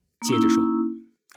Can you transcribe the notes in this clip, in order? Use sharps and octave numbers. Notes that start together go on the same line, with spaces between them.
A#3 C#4 D#4 E4